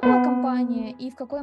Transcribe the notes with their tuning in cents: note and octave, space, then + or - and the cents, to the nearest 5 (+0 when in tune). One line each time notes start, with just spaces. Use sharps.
B3 +10 C5 -45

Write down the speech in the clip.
была компания, и в какой